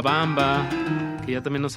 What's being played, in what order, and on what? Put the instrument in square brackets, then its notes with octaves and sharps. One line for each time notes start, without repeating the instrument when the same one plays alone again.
[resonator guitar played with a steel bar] F2 G4
C#3
C#3 F4
F3
G2 E4
D#3